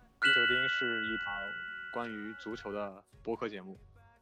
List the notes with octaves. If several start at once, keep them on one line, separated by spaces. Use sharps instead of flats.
F6 F#6 B6 E7 F#7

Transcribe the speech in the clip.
一球丁是一档关于足球的播客节目。